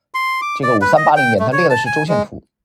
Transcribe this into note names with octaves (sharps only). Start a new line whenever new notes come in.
C6
D6
D5
B4
D#5
G5
A3
C#5
A5
G#5
G#3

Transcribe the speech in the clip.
这个五三八零点，它列的是周线图。